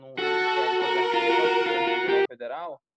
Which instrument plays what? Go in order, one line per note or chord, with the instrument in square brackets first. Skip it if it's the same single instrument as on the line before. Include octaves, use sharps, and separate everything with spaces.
[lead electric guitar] F#4 [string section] A4
[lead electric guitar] F#4 [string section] A#4
[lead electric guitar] F4
F#4
F#4
F4
F#4
G4